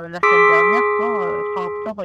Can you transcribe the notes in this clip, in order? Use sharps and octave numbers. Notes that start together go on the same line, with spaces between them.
G#4 C6 D6 E6 B6 D7